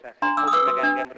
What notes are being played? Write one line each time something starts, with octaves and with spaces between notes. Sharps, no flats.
D4 A#5 C6
D4 D6 E6
D#6
B4 D6 E6
F#4
D4